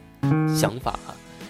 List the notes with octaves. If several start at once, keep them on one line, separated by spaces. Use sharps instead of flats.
C#3
D#3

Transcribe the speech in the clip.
想法哈。